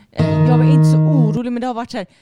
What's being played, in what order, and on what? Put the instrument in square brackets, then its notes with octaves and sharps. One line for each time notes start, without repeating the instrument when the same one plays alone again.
[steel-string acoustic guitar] D#3